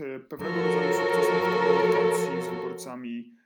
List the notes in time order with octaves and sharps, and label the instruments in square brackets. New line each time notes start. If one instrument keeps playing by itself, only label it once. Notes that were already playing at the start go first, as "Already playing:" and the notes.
[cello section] F3 F#4 A4 A#4 C#5